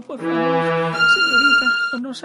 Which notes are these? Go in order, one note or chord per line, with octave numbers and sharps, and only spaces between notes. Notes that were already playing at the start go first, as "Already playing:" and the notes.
E3
F6